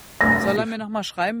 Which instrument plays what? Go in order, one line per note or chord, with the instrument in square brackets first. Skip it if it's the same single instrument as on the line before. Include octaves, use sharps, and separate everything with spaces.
[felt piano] A#6